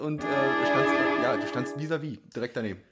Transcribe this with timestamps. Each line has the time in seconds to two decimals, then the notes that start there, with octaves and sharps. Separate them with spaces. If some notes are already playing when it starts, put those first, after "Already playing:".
0.21 D4 E4 G#4 D5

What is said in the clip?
und äh, standst, äh, ja, du standst vis-à-vis, -vis, direkt daneben.